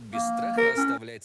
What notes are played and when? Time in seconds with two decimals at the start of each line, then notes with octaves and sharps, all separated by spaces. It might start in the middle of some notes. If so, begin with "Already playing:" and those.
0.13 A#3
0.57 A#4
0.77 C#4